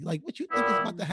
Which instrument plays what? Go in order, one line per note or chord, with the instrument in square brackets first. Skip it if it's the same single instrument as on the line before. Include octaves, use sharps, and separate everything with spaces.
[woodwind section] A#2 G3 B3 E4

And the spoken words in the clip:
Like, what you think is about to mm-hmm.